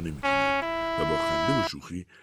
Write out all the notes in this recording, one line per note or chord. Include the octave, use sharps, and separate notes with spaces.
C#4
E4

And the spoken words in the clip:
نمی کنند و با خنده و شوخی